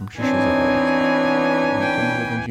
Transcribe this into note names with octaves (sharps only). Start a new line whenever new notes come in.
E3 B3 C4 D4 D#4 C#5 G#5
G5